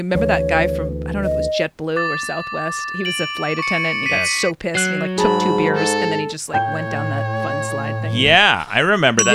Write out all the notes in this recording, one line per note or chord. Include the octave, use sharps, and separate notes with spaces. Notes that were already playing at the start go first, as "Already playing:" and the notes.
D2 E3 C#5
D#5
D6 A6
D7 F#7
C#6 C#7
B6 D#7
F#3 F#6 C7
G#2 G#4 A5 B5
A4
A2 C#5 G5 G6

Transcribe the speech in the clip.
Remember that guy from I don't know if it was JetBlue or Southwest. He was a flight attendant and he got so pissed and he like took two beers and then he just like went down that fun slide thing. Yeah, I remember that.